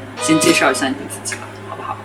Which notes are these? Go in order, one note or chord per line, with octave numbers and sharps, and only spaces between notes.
B4 D#5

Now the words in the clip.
先介绍一下你们自己吧，好不好？